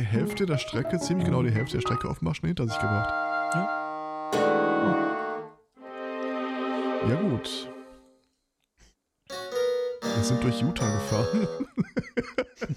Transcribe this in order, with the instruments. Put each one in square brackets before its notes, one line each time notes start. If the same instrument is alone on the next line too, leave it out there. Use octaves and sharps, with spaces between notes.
[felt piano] G#3
C7
D#5
D#4
E5
C#4
F2
D#3
B6
F#4
D#6
[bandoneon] D#3 [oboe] F5
[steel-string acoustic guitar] D3 E3 G#3 [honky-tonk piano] A3 [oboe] F#4
[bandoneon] D#3 A#3
[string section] C4 G4 A4 D#5
[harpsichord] C#4 F#4
B3 A#4
A#2 D#3 G3 A#3 D4 F4
C#2 C#3 D6
E2 C#5 G#5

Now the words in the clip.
Hälfte der Strecke, ziemlich genau die Hälfte der Strecke offenbar schon hinter sich gebracht. Ja. Huh. Ja gut. Und sind durch Utah gefahren.